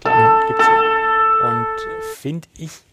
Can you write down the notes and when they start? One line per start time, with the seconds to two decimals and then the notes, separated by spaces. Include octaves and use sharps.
0.05 A4
0.59 A4